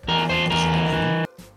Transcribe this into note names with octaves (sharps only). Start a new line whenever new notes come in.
E2 A#4
E2 C5
E2 A#4
E3
E3